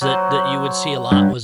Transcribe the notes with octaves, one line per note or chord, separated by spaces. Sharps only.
F#3 C5
G2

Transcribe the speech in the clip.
that that you would see a lot was